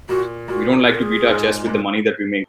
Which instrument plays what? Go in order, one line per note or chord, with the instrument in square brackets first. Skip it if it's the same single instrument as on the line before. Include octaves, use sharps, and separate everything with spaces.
[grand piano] A#2 [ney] F#4
[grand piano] A#2 [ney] F#4
[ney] G#4
A#4
G#4
[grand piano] G#2
A#2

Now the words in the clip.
We don't like to beat our chest with the money that we make.